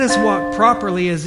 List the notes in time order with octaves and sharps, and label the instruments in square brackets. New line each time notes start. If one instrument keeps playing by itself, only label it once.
[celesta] D4 C5 F5 C6 A6